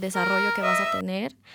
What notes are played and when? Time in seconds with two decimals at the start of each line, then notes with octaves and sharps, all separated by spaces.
0.15 A#4
0.63 D#5 E5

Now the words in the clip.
desarrollo que vas a tener,